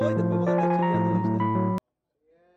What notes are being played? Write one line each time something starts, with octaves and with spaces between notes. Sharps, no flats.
A2 C5
F3
F3
F3 D5
G#5
F3
G#5
F3 A#5
A2
F#3
A2
A2 B5
F#3